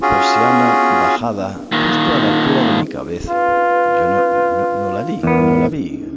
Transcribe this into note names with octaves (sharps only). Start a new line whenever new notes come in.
C#4 F4 F#4 G#4
A#2 D#3
F4 B4
E2 B3 A#4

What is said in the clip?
persiana bajada justo a la altura de mi cabeza. Yo no, la di, no la vi.